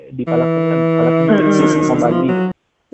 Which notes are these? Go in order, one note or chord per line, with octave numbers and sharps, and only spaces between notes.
E3
D#3
D3
E3
F3
F#3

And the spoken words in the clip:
dipalakin kan, palakin Mm-mm. mm kembali gitu.